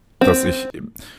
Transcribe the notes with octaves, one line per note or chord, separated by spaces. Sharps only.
C4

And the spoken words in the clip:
dass ich